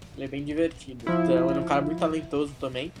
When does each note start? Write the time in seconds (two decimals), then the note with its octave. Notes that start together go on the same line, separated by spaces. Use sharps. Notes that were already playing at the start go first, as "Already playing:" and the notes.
1.07 F3 E4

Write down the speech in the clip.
Ele é bem divertido. Então ele é um cara muito talentoso também.